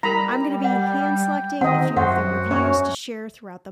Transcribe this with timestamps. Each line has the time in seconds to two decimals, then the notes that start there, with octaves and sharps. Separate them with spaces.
0.03 G3 E4 A#4 A#5 B5
0.64 F#5 G5
1.61 D#3 C4 D#5 F#5
1.97 F#2 D#4 F#4 C5 E5 F#5
2.51 C#4 C#5 E5 C#6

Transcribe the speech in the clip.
I'm going to be hand selecting a few of the reviews to share throughout the